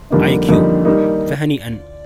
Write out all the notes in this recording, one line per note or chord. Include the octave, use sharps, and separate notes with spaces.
F2 D3 G3 A#3 D#4
F2 D3 G3 A#3 D#4
D#3 G3 A#3 D#4